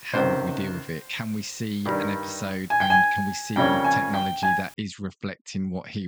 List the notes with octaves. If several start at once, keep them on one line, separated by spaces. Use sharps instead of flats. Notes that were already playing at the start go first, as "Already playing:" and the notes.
C#2 C3 D#3 C5
G2 D#3 G3
G#5
G5
G#5
F2 C#3 G3 A#3 C#4 G5
G#5
G5
G#5